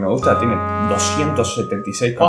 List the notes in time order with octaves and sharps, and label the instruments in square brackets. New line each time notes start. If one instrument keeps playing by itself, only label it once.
[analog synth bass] F#2 [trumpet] G#3 [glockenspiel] D#6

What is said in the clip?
me gusta, tiene 276 ah.